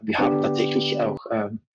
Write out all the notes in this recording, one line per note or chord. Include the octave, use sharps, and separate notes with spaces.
D3 B3 D4 G4